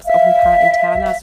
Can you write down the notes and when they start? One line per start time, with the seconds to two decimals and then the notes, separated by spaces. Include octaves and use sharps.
0.06 E5 F5